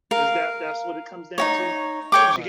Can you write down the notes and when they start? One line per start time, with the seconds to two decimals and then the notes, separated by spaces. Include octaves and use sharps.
0.11 A#4 F5
1.38 D#4 F#4 C#5
2.12 C#5 G5 D6